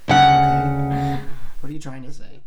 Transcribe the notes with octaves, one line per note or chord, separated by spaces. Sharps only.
D2 C#3 F#5